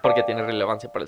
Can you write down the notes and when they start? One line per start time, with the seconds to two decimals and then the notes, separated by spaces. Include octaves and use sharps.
0.04 D5 F5 G5 A5 D6